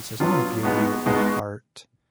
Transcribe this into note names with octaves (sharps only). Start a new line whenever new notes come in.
F#3 B3 D4 F4
B2 G#3 B3 D#4 F#4
B2 G#3 B3 D#4 F#4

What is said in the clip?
says, I'm going to give you a heart